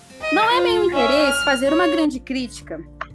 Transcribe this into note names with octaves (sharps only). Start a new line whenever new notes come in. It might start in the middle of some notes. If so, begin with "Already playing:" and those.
D#5
F4
C#4 E5
F6
C#5